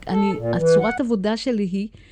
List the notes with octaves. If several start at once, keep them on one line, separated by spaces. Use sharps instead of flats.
A4
A#2
E3
F#5